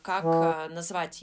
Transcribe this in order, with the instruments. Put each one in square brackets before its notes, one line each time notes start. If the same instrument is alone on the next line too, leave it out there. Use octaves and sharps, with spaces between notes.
[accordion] E3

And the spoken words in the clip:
как назвать